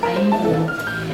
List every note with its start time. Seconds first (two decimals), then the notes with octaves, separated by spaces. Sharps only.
0.03 A#4
0.16 C5
0.32 A5
0.45 A4
0.68 F6
0.87 G6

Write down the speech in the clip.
eingehen.